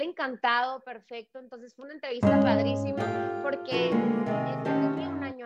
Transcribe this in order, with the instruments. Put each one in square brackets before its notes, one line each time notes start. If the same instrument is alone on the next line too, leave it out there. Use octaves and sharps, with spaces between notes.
[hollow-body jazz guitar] G#2 G#3 C#4
[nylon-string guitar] F4 G4 A4 D#5 G5
F3 E4 F#4 A#4 B4
D3 G3 G#3 A#3
C3 D#3 G#4 D#5
D#3 C4 C#4 G4 A5
F#2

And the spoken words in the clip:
encantado, perfecto. Entonces fue una entrevista padrísima, porque él ya tenía un año